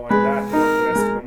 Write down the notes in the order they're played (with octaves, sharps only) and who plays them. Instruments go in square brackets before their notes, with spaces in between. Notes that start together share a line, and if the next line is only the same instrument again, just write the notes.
[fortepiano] G#3 [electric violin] B4
[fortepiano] D#4 [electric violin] A#4
[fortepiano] G#3